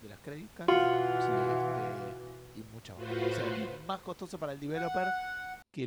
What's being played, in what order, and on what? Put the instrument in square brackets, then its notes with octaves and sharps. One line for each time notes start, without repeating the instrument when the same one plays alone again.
[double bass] B2 E3 [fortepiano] F4 [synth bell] F#4 [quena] F#5
[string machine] A2 F4 F#4 B4 C5
[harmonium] F#5